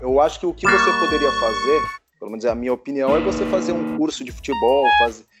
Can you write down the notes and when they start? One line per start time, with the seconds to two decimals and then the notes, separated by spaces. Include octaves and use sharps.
0.65 G3 A#3 C#6 F#6 A6 E7
3.08 A#3 D#4 B4
4.52 A#5
4.83 G#5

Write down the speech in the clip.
Eu acho que o que você poderia fazer pelo menos é a minha opinião, é você fazer um curso de futebol, fazer